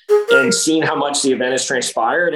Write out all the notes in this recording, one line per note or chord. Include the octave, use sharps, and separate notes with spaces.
G#4
A#4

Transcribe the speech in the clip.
and seeing how much the event has transpired.